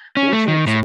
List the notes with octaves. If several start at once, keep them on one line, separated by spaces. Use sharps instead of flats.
C#4
A3
D#3
A2